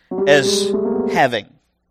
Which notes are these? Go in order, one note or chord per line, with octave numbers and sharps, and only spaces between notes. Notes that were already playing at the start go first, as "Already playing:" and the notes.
F#3
G3
G#3
A3
A#3
B3